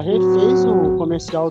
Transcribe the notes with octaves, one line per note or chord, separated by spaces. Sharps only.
F#3 C4 F#4